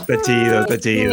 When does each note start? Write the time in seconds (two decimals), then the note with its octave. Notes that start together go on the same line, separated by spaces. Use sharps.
0.09 A4
0.24 F#4